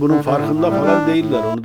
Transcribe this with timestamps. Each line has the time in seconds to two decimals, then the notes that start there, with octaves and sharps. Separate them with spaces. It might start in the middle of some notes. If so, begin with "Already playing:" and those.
0.09 D3
0.24 D3
0.40 A2
0.55 A2
0.70 G3
0.86 D4
1.02 A2
1.17 A2
1.32 E4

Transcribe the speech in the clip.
bunun farkında falan değiller onu